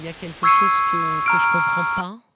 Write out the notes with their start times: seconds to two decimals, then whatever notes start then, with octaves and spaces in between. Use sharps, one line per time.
0.43 C#6 E6 G#6 C7 C#7 D#7
1.26 A#5 F6 D7